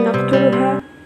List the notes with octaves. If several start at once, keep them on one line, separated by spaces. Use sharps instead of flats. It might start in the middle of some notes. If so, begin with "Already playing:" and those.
Already playing: G3 B3
C3
G3
C3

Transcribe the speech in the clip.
نقتلها